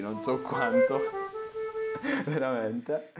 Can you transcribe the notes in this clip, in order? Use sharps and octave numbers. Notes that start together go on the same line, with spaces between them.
E4
A4
B4
C5
A4
G4
A4
A4
A4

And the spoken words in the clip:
non so quanto. Veramente.